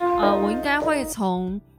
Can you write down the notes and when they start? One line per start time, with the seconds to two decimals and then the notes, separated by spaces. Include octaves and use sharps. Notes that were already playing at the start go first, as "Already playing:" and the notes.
Already playing: F4
0.23 D#4
0.82 D#4